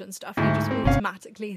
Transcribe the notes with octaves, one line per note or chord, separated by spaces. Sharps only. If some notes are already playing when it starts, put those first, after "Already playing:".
D2 G#2 E4
C4
G1 C3 C#4 F5